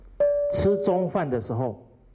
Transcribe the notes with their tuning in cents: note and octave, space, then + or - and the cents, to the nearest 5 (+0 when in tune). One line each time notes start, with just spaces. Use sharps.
D5 -25